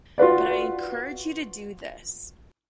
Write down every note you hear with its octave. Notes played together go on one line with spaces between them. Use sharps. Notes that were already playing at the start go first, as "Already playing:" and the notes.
F4 F#4 B4 D5